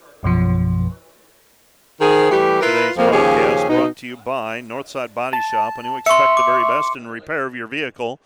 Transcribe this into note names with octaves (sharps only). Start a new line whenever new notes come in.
A#1 F#2 B2 F3
D#3 F3 G#4
E3 G3 A3 G4
E4 F4 A#4 B4
F2 F3 A#3
D#2 C#3 F3 C#4 G4 G#4
B2 D#4
A5
E5 C6 C#6 C#7
D6